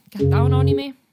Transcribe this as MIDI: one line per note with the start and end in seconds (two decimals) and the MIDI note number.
0.21 0.70 42
0.21 0.70 49